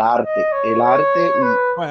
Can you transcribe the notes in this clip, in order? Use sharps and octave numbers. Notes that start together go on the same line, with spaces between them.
D#5
C#5
C#5
B4